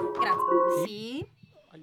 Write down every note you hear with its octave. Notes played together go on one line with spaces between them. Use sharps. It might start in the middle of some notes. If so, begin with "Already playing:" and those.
Already playing: F4 G#4 C#5
C#6
C#6
C6
F4 C5